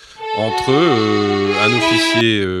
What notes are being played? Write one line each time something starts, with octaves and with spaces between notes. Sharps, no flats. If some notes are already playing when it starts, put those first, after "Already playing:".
A4
F#4
G#4
E4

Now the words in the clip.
entre euh, un officier